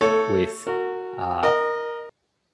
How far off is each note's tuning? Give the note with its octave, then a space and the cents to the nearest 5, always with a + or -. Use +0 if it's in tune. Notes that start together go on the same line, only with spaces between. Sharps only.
A3 +25 A4 +0 C#5 +5
F#4 -5 A#4 -25
A#4 +10 D#5 -20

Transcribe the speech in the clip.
with uh,